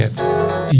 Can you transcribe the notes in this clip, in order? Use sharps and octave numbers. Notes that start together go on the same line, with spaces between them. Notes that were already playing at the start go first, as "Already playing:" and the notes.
F#2 C#3 E3 C#4
B3
A3
E3 F#3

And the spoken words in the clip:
hebt in